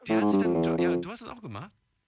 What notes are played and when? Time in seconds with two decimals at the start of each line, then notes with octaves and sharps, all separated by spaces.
0.10 A2
0.21 G#2
0.33 G2
0.44 F2
0.55 E2
0.78 F2